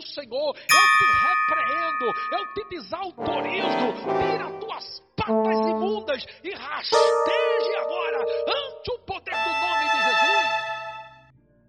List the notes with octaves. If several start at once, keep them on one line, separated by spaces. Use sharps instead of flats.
C#6 D#6 A6 A#6 D7 D#7
A2 D3 G3 A#3
D#3 G3 A3 B3 C#4
A2 D#3 E3 C4 F#4 G4
A3
A4 A#4 D5 D#5
E5 A5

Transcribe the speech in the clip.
Senhor. Eu te repreendo, eu te desautorizo. Tira tuas patas imundas e rasteje agora ante o poder do nome de Jesus.